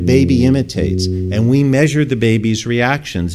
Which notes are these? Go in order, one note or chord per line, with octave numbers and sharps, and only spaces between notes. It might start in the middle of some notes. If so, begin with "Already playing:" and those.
Already playing: F2
F#2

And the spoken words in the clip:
baby imitates. And we measure the baby's reactions.